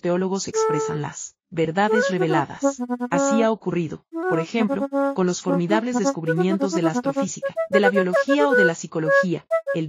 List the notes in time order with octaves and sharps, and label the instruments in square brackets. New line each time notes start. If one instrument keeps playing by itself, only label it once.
[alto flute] A4
A4
B4
C#5
F#4
F#4
E4
C#4
B3
B3
B3
C#4
E4
F#4
E4
B3
C#4
C#4
C#4
C#4
E4
B3
C#4
B4
F#4
E4
C#4
E4
E4
B3
C#4
C#4
C#5
E5
C#5
B4
C#5
E5
C#5
C#5
A4
B4
C#5
E5
C#5